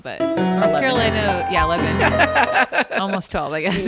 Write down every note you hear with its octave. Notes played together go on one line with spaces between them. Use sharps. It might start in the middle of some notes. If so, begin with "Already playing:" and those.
E4
F#3
E5
F1
G5
C6
F1
D#5
D#5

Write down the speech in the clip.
But North Carolina, yeah, eleven, almost twelve, I guess.